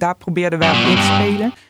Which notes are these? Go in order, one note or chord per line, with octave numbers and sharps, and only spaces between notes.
F#2
A#2
B2
G2